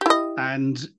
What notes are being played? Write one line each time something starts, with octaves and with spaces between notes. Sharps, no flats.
E4 G4 D#5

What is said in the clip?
And